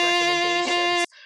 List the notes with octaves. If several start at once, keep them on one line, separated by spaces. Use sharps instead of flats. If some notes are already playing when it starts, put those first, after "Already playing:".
Already playing: F4
F4